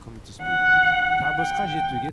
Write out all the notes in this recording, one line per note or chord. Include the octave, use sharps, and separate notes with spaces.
F#5
G5